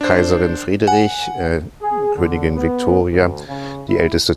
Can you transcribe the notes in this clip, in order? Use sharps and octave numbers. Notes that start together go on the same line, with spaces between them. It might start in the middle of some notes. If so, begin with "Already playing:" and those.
D4 C5
F#5 G#5
G#4
D3
B3
D2
C#3
E4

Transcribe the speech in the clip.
Kaiserin Friedrich äh, Königin Victoria, die älteste